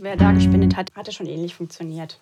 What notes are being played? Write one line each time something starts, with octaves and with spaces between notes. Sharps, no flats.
A1 F#2 F#3 C#4